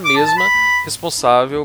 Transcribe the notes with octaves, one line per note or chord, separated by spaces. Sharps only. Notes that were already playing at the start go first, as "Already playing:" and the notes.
D6
A5
A5
B5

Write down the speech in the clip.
mesma responsável